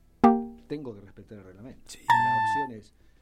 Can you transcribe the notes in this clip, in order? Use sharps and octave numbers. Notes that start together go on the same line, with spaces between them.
A#3 G4
A5 A#5 G#6 A6